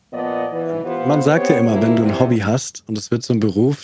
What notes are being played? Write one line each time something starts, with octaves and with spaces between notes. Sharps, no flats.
A#2 F3 B3 D5 D#5
E3
B3 F4 G4 B4 C5
B3 C4 G4 C5 C#5
D2 G2 B2 A#3 E4
E2 C3